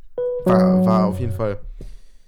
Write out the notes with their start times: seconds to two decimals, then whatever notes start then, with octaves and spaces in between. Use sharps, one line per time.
0.18 B4
0.46 F#3
1.10 F#2